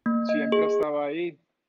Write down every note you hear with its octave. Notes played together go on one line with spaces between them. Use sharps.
A#3
D#5
G#4